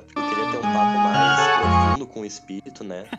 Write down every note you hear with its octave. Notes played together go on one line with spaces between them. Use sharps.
D4
G#3
C#3 F#5 G#5 F6
G#4 A4 C#5 F#5
F2 G#3 C#6